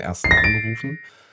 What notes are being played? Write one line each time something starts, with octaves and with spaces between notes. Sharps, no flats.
C7
A#6
A6
D7